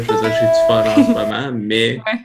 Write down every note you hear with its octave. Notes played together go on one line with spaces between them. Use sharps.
A4
E4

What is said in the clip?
Je veux dire, j'ai du fun en ce moment, mais